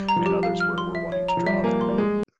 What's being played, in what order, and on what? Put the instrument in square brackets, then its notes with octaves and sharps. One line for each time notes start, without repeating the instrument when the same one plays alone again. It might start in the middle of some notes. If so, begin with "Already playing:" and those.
Already playing: [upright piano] G3
[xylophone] A#5
[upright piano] F3
[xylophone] G4
F5
F6
C6
E5
C#5
A#5
[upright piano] F3
[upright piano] G3 [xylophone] E5
[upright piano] A#3 [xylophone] G#5
[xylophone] C6
[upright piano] G3
[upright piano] G#3 [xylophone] C6